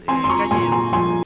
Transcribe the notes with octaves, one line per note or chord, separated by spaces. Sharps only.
C4 G#5 C6
C6
A#5 C#6
A#2 G#5 C6
G#5 C6
F3 G#5 C6